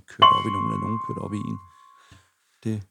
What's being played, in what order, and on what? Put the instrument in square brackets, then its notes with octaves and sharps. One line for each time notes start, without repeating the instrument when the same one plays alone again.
[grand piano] C6 C#6 F#7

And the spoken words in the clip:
kørte op i nogen, eller nogen kørte op i en. Det